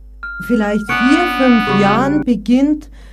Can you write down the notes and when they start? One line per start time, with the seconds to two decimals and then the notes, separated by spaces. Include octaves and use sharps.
0.23 F6
0.89 B3 C#4 D4 F#6 C#7 D7
1.67 C#3 G3 F#4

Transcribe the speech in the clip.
vielleicht vier, fünf Jahren beginnt,